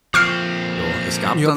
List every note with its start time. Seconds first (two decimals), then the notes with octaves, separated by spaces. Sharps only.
0.14 A#2 F3 C4 C#6 F6 C7